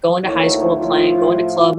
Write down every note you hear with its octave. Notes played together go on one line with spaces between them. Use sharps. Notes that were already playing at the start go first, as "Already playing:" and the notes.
D2 A3 A#3 D#4 E4 C#5
A2 F3 E4 F4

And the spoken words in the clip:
going to high school and playing, going to club